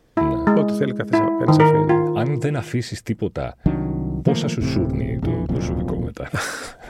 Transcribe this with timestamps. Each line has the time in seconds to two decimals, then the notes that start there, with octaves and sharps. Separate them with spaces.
0.17 E4
0.47 G#3
1.13 E4
1.48 D#3
1.60 A#4
1.89 F4
3.66 C2 D#3 F#3 D4
4.26 D#3 F3 A3 A#3
4.60 D1 A2 C3 E3
5.22 A#1 F2 E3
5.49 D1 B1 F2 A#2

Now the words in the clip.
Ναι. Ό,τι θέλει κανείς αφήνει. Αν δεν αφήσεις τίποτα πόσα σου σούρνει το προσωπικό μετά;